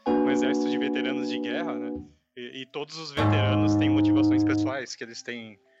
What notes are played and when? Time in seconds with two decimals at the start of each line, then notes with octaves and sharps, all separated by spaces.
0.06 A#3 D4 F#4 B4 F#5 G#5
3.17 D#2 G#2